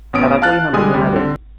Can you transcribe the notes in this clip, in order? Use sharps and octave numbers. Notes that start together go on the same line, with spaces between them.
A1 B3 C#4 D#6 D7
F5 A5 F6 F#6 A6
D3 G3 G#3 G#5 D#6
D2 G3
D3 C4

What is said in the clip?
توقعی هم از او نداریم.